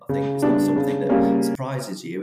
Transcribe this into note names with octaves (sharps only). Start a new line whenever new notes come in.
C#3
G3 B3 D4
C#3
G3 A#3 C#4